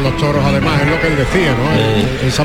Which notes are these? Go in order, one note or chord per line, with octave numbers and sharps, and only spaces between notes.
E3
G2
C3 D#3 C4 F#4 C#5
G#4 A4 B4 C5 E5 G#5
B1 A#3 D#4 F4 G4
A3 G4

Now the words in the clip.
los toros, además, es lo que él decía, ¿no? Esa